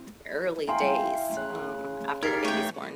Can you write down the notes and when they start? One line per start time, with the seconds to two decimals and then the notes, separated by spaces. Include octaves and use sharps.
0.68 E4 F5 G5 G#5 A#5 C6
1.37 C#3 F#6
2.23 C#3 D#4 G4 A#4 G#6 B6 C7
2.45 A3 C#5 G5